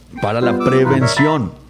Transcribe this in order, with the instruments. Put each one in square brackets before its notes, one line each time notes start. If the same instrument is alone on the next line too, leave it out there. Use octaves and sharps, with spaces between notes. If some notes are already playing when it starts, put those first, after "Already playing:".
[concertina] G5
[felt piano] G3 B3 F4 [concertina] C5
[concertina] D6 E6
[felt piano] G#2 E3 [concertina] D#4 F4 B4
[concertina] A#4 C#5 E5 [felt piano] D5
[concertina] E5 A#5 B5 [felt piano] A6 B6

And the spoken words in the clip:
para la prevención.